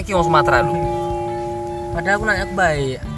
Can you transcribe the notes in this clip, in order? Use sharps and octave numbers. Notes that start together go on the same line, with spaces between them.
F4 D5 G#5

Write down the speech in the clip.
ki wong Sumatera lu. padahal aku nanya baik